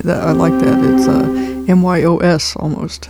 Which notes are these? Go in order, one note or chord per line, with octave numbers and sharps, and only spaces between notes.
C4 G4